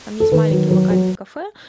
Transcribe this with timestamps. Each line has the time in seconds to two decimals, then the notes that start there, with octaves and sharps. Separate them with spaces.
0.20 A4
0.32 D#3 B4
0.51 F#3
0.71 F#3
0.90 F#3